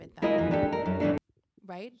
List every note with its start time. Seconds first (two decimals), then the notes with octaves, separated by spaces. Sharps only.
0.22 G#3 E4 F4 A#4 D#5
0.38 F2 E3
0.51 D4 G4 A4
0.72 A#4
0.86 F#2
1.00 A2 E3 A3 B3 D4 A4